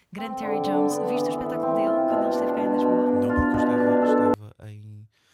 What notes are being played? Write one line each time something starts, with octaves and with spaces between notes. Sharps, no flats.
C4
D3
D3
B3
E3
E3
C4
F4
B2
D4
B2
B2
D4
F4
B2
D4
A4